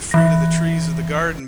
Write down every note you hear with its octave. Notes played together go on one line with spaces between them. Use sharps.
E3 A#6